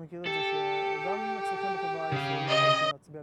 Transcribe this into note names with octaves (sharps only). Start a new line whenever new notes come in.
G4 A4
C#3 F5
D#5